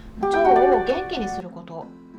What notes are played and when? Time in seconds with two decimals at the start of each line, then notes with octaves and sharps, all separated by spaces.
0.23 G4
0.34 G5
0.45 F#4
0.56 D5